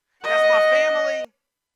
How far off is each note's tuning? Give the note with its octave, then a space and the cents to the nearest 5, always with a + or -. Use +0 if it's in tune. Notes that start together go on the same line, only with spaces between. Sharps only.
D#5 +0 F#5 +0